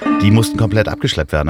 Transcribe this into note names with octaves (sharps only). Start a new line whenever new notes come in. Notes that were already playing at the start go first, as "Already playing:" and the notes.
D4 D#5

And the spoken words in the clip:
die mussten komplett abgeschleppt werden.